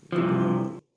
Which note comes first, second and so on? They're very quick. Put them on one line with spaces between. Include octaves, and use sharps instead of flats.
F3 E3 C3 G2